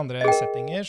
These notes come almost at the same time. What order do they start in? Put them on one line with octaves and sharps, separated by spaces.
D#5 G#4 G5 A#4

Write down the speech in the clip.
andre settinger